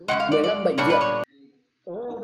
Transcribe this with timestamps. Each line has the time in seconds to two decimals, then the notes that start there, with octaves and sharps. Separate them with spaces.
0.08 F#2 D#3 G#3 F#5
0.20 F5
0.32 D5
0.44 D5
0.78 A#2 G3 B3 D4 C#5
0.90 B4
1.01 C#5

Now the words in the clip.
15 bệnh viện.